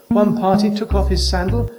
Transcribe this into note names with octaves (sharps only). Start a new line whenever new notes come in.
A#3
G#3
C2
G#1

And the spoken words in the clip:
one party took off his sandal